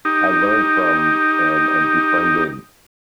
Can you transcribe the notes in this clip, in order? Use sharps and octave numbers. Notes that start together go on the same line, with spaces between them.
D#4 G4